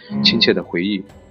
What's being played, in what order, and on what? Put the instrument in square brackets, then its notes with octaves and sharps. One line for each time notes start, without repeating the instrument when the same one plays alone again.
[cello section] F#2 C#3 F3 G#3